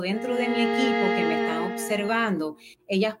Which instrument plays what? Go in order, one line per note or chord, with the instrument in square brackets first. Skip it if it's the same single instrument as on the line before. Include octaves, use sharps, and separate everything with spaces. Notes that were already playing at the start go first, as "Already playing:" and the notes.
[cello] A#3 G#4